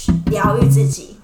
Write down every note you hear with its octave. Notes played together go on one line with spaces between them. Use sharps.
E3
D#3
C#3
C#3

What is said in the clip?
疗愈自己。